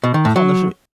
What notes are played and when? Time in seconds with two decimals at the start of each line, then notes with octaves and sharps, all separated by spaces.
0.03 B2
0.14 D#3
0.25 A2
0.36 F#3